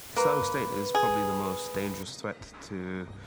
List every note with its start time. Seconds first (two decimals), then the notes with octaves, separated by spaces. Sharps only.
0.16 A#3 B4
0.95 G#4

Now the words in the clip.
Islamic State is probably the most dangerous threat to